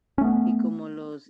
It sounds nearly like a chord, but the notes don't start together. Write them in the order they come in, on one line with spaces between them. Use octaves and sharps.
C#4 A3 B3